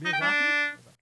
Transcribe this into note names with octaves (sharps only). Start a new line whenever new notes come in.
D#4
G5
D4